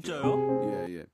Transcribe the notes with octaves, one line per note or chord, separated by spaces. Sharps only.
C3 G#4
C4